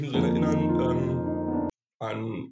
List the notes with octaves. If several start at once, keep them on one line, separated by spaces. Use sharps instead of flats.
F2 D3 F3 A#3
D#4
F4
D#4
D#4
B3
D4